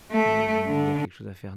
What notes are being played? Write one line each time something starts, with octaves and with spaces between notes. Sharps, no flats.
A3
D3